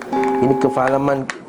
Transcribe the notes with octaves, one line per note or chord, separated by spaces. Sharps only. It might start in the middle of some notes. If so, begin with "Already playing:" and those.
C4 G4 G#5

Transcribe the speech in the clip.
Ini kefahaman